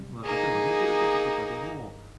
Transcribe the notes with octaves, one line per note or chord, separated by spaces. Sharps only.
A#3 D#4 G#4